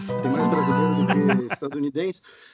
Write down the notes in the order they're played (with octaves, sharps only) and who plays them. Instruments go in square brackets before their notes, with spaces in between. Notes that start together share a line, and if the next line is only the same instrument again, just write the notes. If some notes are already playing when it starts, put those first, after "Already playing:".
Already playing: [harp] G3 G5
B2 B4 D#5
D#5 F#5
F#3 A5 C6
B5 D#6
B2 D#6 F#6
G3